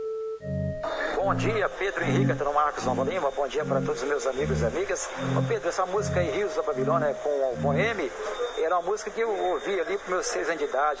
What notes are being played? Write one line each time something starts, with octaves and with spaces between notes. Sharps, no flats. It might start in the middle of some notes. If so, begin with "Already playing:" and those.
Already playing: A4
F2 C#3 F#3 D#5
A#2 F3 C4 C5
C3 F#3 A#3 C#4
A2 F3 A3 C4
C#3 F#3 C4 A#4
D#2 D#3 A3 C5
C3 F3 C4
F2 C#3 F3 D#5
C#3 A3 C4
F#2 D#3 A#3 C5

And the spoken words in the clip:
Bom dia, Pedro Henrique, Marcos Nova Lima. Bom dia para todos os meus amigos e amigas. Ô Pedro, essa música aí, Rios da Babilônia, com o Boheme, era uma música que eu ouvi ali para meus seis anos de idade.